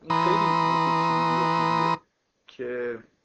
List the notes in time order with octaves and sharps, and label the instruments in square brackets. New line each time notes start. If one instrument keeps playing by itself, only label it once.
[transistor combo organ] E3 B4 A#5 C6 D#6